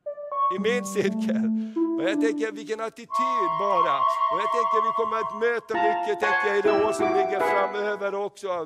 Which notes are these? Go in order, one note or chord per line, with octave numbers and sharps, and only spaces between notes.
D5
C#6
G3
A3
E4
D4
E5 A#5 C6 C#6
F4 A5 A#5
C#5 F#5 G#5 A5 C6
E4 G4 E6
E4 F#4 G4 D6
G#4 B4 E5 F#5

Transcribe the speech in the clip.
i min cirkel. Och jag tänker vilken attityd bara. Och jag tänker vi kommer att möta mycket tänker jag, i det år som ligger framöver också.